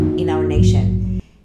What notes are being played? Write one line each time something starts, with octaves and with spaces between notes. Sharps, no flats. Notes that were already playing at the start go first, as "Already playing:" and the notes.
Already playing: F#2 D#3 A#3 D#4 F#4
A#1 G#2 F#3